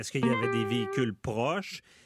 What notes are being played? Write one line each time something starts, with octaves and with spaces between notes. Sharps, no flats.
A#3
C5
G4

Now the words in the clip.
Est-ce qu'il y avait des véhicules proches?